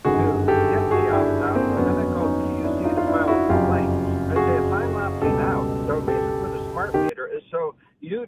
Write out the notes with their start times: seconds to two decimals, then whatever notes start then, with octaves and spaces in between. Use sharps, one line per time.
0.05 G1 F#2 D#3 F#3 F#4 G#4
0.48 G4 A4
0.91 F#4 G#4
1.12 D4 E4
1.55 A#3 C4
1.72 D4
1.77 F2 D3 F#3 B3 C#4
2.20 C#4 D#4
2.63 D4 E4
2.84 D#4 F4
2.97 F4
3.07 D4 E4
3.28 E4 F#4
3.49 F#1 F2 C#3 F#3 F4 G4
4.36 F#4 G#4
5.22 C#2 B2 G3 G4 A4
6.08 G4 A4
6.94 D#3 G4